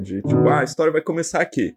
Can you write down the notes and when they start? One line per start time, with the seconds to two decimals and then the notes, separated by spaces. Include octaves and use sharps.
0.24 D3
0.27 D#3
0.30 B2
0.33 B3